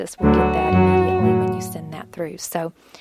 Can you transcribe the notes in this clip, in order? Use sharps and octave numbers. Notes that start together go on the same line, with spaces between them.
D2 D3 F#3 F#4
F#2 F#3
A2 F#3